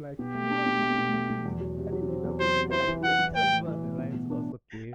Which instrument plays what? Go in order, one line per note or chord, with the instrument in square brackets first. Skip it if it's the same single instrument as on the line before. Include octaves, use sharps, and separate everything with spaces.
[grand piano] B2 [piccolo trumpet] G4
[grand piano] A3
D4
B2
A3
B2
A3
B2
E2
F#3
C3
F#3
C4
E2
[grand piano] F#3 [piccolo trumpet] C5
[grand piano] C3
[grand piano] E4 [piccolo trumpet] C5
[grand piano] E3
[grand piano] E3 [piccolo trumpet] F#5
[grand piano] E3
[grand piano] A2 [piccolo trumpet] G5
[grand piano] A2
E3
A2
B2
B2
D4